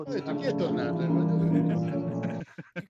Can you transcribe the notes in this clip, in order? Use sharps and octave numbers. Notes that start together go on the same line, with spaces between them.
C#3
F3 A3 D4 F4
C#3
F3 A3 D4 F4
E3
G3 A#3 D4 F4
E3
G3 A#3 D4 F4
A#2
F3 A3 C#4
A#2